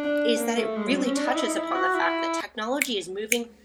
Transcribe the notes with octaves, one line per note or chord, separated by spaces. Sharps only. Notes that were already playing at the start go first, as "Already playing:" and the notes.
Already playing: D4
A#3
A3
G#3
F#3
C4
C#4
D4
D#4
E4
D#4
E4
F#4
E4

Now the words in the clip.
is that it really touches upon the fact that technology is moving